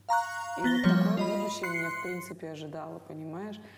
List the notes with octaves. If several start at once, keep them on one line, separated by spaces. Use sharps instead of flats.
F5 A#5 C#6 F#6
B3 A6 A#6 G7
F3 G3 A#3 C#5
F4 D#5 B5
C6 F#6 C7 C#7